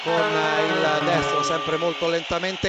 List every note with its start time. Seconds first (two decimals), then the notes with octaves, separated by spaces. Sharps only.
0.08 A3
0.17 G#3
0.30 A3
0.43 A3
0.56 G#3
0.68 F#3
0.85 C#3
1.01 D3
1.13 D3
1.18 C#3